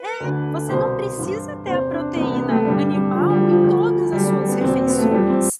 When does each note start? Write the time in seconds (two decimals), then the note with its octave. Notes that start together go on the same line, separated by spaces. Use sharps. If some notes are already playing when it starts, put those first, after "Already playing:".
Already playing: B4
0.20 D2 D3
0.68 C2 B2 C5
1.17 G2 E3
1.66 E2 C3 E3 C5
1.91 D4
2.16 C2 C3 E3 B3
2.32 B3
2.49 A3
2.65 G2 D3 G3
2.90 G3
3.15 D2 D3 F3
3.30 G3
3.47 F3
3.63 D2 D3
4.12 D2 D3 G3
4.24 G3
4.37 G3
4.49 B3
4.61 E2 B2 C4
4.74 C4
4.86 B3
4.98 A3
5.10 F2 E3 G3
5.27 C4